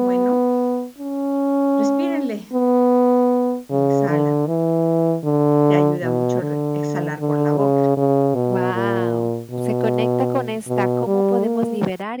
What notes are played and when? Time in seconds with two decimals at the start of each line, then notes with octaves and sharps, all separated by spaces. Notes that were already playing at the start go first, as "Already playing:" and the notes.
Already playing: B3
0.98 C#4
2.53 B3
3.70 C#3
4.09 D3
4.47 E3
5.24 D3
6.03 B2
6.42 D3
7.19 D3
7.57 C#3
7.97 C#3
8.34 B2
8.73 A#2
9.51 B2
10.68 B2
11.07 G3
11.45 A#3